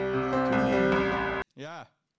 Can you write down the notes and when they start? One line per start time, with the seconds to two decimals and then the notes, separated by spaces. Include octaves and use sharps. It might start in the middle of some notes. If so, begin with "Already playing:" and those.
Already playing: C2 G3
0.13 C3
0.33 C4
0.52 C2
0.72 G3
0.92 A1
1.12 G3